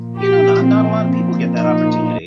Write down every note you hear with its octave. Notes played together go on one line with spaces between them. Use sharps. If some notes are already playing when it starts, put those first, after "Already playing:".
Already playing: A#2 F3
G4
C4
C4
D#4